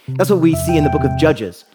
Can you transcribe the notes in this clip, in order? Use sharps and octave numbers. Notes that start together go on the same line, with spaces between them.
C3
F3
E2 E5
G5
E2
G5
C3